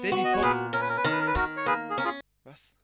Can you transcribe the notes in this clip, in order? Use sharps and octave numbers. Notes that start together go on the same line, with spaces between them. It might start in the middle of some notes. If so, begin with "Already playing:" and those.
Already playing: B3
F#4
D#5
C#5
A#2 G#4 B4
C#4 A#4
B4
A#4
B4
D#3 A#4
B4
A#4
B4
D#3 F#4 A#4
C#5
A#3 G#4 B4
G#4
C#4 A#4
F4 G#4